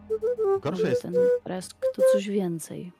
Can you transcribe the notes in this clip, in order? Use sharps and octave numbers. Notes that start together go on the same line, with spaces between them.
A4
A4
B4
A4
G4
A4
B4
B4
C5
C5